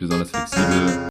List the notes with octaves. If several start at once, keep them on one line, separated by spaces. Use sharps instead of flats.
G#4
A#3
C#4
F2 C#3 F3 C4
C#4
C4